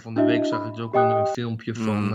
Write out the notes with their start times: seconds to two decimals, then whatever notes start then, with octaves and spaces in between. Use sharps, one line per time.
0.16 D4 E4 F#4 D#5 E5
0.53 B5
0.93 G4 D#5 G5 D#6 F#6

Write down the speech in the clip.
Van de week zag ik dus ook een, een filmpje van, Mm.